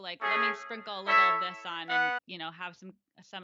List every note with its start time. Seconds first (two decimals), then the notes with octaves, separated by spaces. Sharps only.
0.21 A3 C#4 G#4
1.05 E4 A4 C#5 E5
1.88 B3 F#5